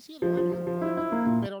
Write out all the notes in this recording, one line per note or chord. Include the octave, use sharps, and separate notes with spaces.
F3
F3
F3
F3
E4
E4
A#3
A#2